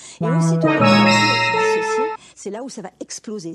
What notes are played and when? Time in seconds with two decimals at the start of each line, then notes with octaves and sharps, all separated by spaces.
0.20 E3
0.63 D3 D#4 D#5
0.79 A#2 G#3 C#5 A#5 E6 D#7
1.05 A#5 E6 A#6 C7 D#7 E7
1.53 A4